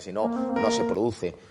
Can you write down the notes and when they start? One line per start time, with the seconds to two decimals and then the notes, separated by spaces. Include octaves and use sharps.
0.22 A#3
0.36 C4
0.49 A#3
0.56 A#4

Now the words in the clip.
si no, no se produce